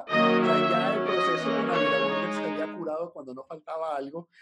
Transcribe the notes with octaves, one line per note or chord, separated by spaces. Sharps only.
D#3 F#3 A#3 C#4 D#5
E5
F#3 C#4
D#5
E3 A#3 C#4
C#5
G#3 D#4